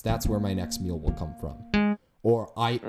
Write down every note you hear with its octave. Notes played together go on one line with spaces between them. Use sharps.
A#3
A#3
A#3
G#3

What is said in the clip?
That's where my next meal will come from. Or I, mm.